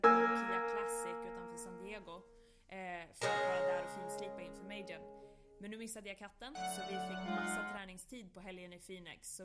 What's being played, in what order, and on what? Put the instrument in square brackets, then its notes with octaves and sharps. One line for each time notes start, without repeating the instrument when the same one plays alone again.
[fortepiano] A#3 G#5 E6
[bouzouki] C#3 G#3 A#4 A#5
[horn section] A2 D3 A3 [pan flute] F#3 [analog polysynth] F#5
[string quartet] G#3 [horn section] D#4 F4